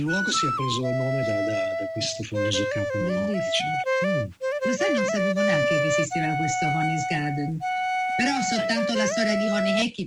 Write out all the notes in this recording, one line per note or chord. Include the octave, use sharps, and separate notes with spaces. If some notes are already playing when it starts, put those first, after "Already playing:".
F#6
E6
C6
E5
C5
C5
D5
C5
D5
E5
F#5
C5
D5
C5
D5
C5
D5
C5
E5
D5
D5
F#5
F#5
G5
F#5
E5
D5
C5
E5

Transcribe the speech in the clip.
luogo si è preso nome da, da- da questo famoso capo maori. Bellissimo. eccetera. Mm. Lo sai, non sapevo neanche che esisteva questo Honey's Garden. Però soltanto la storia di Honey Heki